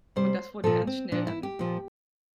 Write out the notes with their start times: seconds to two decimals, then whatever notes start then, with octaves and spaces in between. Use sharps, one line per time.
0.16 C3 G3 C5
0.64 A#2 F3 A4
0.87 C4
1.12 A#2 F3 D4
1.27 E4
1.43 G4
1.59 A#2 F3